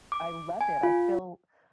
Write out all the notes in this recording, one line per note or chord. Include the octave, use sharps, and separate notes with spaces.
D6
G#5
F4